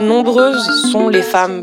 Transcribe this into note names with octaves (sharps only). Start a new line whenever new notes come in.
D4
A3
G#4 F6
A3 F6
D4 F6
B3
F#4
A4 G#6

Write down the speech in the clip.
nombreuses sont les femmes